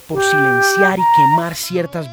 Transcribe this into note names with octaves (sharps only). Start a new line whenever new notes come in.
G4
A#5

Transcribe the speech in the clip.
por silenciar y quemar ciertas